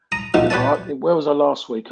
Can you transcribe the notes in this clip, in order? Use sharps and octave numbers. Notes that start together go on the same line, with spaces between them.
A#5 D#6
F3 A3 B3 D#4 E4 G4
G4 B4 C#5 D5 G#5 A5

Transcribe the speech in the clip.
You know, I, where was I last week?